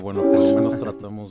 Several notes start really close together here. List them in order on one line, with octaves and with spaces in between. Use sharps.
G4 C#5 E4 C#4